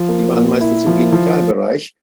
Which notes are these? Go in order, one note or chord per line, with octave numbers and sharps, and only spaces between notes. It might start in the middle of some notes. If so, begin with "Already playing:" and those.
Already playing: F3
A#3
A#2
E4
F3
F3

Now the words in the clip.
die waren meistens im Genitalbereich,